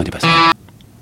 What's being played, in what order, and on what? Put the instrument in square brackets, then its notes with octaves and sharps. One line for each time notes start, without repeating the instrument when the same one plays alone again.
[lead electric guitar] E3